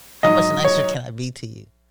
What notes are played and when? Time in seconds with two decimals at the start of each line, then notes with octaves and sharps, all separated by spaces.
0.23 G#2 F#3 D#5
0.64 C#5